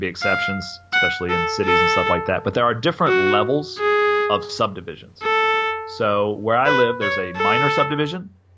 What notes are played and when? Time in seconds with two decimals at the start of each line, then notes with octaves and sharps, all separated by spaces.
0.22 F5
0.93 F#5
1.29 A4
1.65 A4
3.08 F#4
3.79 G#4
5.23 A4
6.66 B4
7.02 C#5
7.37 A4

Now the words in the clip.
be exceptions, especially in cities and stuff like that. But there are different levels of subdivisions. So where I live, there's a minor subdivision